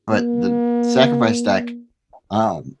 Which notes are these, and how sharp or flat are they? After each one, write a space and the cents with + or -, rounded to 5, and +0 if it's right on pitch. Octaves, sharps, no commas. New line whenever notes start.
A#3 +40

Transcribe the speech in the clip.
But the sacrifice deck, um,